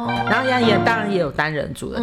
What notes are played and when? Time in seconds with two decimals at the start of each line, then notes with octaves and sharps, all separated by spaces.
0.09 G5
0.27 F5
0.44 G5
0.62 D3 F3 A#3 F4 F5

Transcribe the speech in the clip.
然后也也当然也有单人组的。